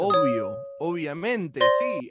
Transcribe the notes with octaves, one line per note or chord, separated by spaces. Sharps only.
C#5 D#6
C5 D5 C6 A#6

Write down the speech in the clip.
Obvio, obviamente, sí.